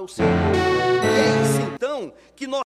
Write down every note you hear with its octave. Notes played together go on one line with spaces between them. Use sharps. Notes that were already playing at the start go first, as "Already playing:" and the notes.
F2 A2 D3
F#4
B2
G#2 A3 B6
C#3